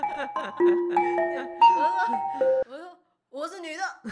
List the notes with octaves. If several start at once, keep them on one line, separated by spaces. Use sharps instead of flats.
G#5
C6
F4
G#5
E5
A#5
G5
C5